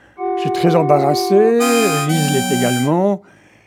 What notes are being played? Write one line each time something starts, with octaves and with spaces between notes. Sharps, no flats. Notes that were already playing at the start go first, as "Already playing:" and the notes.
F4 G4 F#5
C#4 F4 G5 D#6
F#3 B3 G5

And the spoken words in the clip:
Je suis très embarrassé, Lise l'est également.